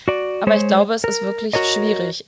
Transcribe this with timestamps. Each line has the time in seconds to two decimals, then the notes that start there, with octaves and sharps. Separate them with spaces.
0.08 F#4 D5
0.47 G#3 C5 C#5
1.04 A#4
1.53 F#4 A#4 C#5 D#5